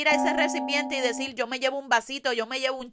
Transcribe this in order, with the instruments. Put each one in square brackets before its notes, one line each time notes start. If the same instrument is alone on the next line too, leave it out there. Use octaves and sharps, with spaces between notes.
[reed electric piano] C4 D5 F#5 G#5 A#5